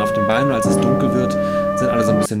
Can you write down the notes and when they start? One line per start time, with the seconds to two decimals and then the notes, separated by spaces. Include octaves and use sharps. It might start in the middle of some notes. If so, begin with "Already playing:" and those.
Already playing: A2 E3 G3 C#5
0.65 G2 D#3 G3 A#3 C#4 D5
2.07 D3 F3 G#3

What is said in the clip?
auf den Beinen. Und als es dunkel wird, sind alle so ein bisschen